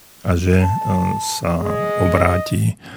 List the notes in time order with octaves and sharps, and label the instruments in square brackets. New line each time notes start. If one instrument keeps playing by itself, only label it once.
[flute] A5
[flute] G#4 [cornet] D#5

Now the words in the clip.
a že sa obráti